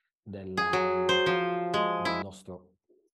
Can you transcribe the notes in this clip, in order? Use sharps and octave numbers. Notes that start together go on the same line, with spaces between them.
G#4
F#3
C5
F3
G#3
E4